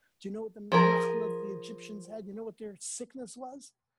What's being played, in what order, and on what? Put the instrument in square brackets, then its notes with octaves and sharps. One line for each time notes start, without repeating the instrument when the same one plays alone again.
[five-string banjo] F3 G#4 A#4